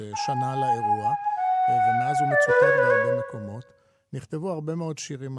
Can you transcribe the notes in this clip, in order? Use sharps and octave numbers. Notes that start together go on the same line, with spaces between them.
A5
G#5
F#5
D5
B4
C#5
B4
C#5